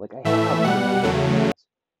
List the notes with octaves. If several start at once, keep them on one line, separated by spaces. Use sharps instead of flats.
A2 E3 A3 E5
B2 G3 F#5
E2 C#3 F#3 A3